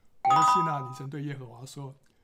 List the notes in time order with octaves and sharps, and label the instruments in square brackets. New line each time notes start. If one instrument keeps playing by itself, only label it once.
[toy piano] G5
D#6
B5
D#6
B5